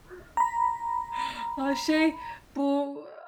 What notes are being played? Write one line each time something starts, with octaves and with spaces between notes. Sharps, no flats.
A#5 B5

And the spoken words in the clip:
Ha, şey bu